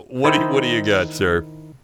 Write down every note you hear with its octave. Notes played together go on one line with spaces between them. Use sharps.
D#3 E4 C5 D#5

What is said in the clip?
what do you, what do you got, sir?